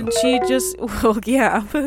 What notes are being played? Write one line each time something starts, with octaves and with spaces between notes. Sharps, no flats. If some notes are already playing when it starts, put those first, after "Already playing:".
A#4
E5
B4
F#5
F#4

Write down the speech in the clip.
then she just well yeah